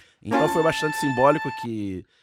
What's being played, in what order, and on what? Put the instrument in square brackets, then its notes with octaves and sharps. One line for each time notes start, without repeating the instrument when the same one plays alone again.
[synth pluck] A#3 C#4 F4 [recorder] A5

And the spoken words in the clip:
Então foi bastante simbólico que